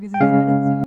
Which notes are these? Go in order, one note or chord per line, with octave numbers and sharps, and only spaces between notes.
G5
C#3 G#3 C#4 F5